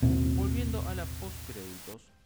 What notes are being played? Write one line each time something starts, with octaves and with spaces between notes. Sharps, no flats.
A1 D#2 B2 C4